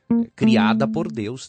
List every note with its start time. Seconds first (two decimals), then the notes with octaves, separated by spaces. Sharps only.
0.11 A#3
0.43 A3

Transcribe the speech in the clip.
é, criada por Deus.